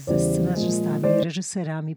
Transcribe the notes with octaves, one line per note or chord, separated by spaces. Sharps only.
E2 C#3 E3 G3 C5 D5
A#2 F3 G#3
E3 G#3 C5 D5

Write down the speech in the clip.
ze scenarzystami, reżyserami,